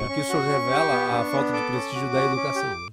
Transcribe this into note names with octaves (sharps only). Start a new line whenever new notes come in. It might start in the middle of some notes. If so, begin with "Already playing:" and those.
Already playing: C#6
C#4
F#4
C#4
G4
B3
D4
B3
A4 D6
C#4
F#4
C#4
C#4
G4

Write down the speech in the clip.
porque isso revela a falta de prestígio da educação. Né?